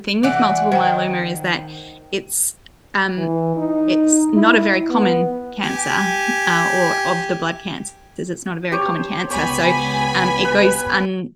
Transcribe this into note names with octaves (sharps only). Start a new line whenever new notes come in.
E3 F#4 D5
D#3 C5 F#5 G5
E3
D#4
E4
B3
G4 G#5
G4 C5 C#5
C#2 B3 C#5 G#5 B5
B4